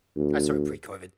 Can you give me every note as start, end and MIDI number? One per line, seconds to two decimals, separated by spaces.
0.16 0.70 38